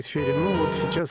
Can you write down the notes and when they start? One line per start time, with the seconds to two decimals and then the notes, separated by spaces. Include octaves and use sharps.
0.17 F#1 B4
0.36 F#2 D#3 G#3
0.54 F#1 A#4
0.72 F#2 D#3 G#3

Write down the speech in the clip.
сфере. Но вот сейчас